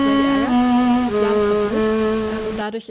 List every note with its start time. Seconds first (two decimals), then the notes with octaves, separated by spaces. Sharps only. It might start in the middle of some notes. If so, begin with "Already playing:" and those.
Already playing: C#4
0.49 B3
1.11 G#3
1.74 A3